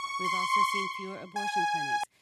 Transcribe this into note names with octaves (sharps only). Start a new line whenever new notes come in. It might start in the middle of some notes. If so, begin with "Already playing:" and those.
Already playing: C#6
C6
G#5